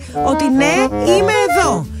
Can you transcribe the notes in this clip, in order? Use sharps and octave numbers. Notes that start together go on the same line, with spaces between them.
D3
D#4
E3
C4
G#2
A#2
F#3
B4
F5
C#3